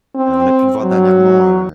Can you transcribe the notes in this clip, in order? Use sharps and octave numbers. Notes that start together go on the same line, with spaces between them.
C4
F#3